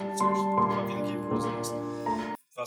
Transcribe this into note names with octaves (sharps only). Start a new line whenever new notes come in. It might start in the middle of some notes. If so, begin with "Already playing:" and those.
Already playing: G3 A5
G3 C6
A#2 C6
D4
A#2
D4
A3 A#5